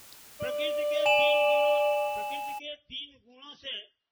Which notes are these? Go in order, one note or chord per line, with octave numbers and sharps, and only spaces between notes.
D5
G#5 E7 F#7